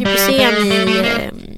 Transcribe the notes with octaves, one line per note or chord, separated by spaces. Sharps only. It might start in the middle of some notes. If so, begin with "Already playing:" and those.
G3
G#3
A3
A3
A#3